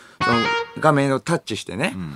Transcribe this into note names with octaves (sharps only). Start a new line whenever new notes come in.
F#4
G#4
A#4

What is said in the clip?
その画面をタッチしてね、